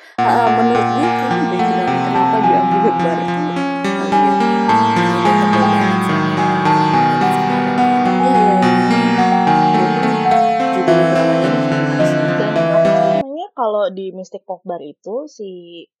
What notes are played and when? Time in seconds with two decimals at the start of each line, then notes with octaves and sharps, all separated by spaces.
0.18 A#2 F#5
0.46 A#2 F#5
0.75 A#2 G5
1.02 A#3 G#5
1.31 F3 G5
1.59 A3 F#5
1.87 C3 G5
2.15 C3 A5
2.43 F3 G#5
2.71 F3 G#5
2.99 F3
3.28 F3
3.56 C#4
3.84 G3
4.12 G3 G#5
4.40 A#3
4.68 A2 A5
4.96 F3
5.25 G#3 G#5
5.43 G#5
5.53 A2
5.62 G5
5.81 F#3
6.09 D#3
6.37 F#3 G#5
6.65 D#3 A5
6.93 B2 G#5
7.21 G3 F#5
7.50 B3
7.78 B3 F#5
8.05 F#3 G5
8.20 G#5
8.34 F#3 G#5
8.48 G5
8.62 B2
8.91 A#3
9.18 F#3 F#5
9.32 G5
9.47 D#3 G#5
9.61 G#5
9.74 A3 G5
10.03 A3
10.25 F#5
10.31 A3 F5
10.60 C4
10.88 E3 E5
11.15 C4
11.44 D3
11.72 D3
11.99 F3 D#5
12.28 F3
12.56 E3 E5
12.70 D#5
12.75 E5
12.85 G3
12.94 F5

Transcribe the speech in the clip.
Ha, menurut gue kayaknya background kenapa diambil bar tuh itu kali ya. Relatable banget sama orang-orang zaman sekarang gitu. Iya iya iya. iya, heeh. Walaupun judul dramanya nih fantasi. Dan apa sih namanya kalau di Mystic Pop Bar itu si